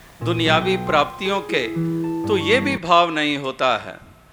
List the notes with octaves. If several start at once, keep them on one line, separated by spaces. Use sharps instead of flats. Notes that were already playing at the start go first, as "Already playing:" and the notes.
A#2
B1
G5
C6
G#4
E4
E3
A5
G2
C#6
A#3